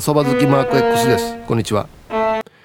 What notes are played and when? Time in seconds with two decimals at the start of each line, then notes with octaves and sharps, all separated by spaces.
0.22 B3
0.69 A#3
2.11 A3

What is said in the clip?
そば好きマーク X です。こんにちは。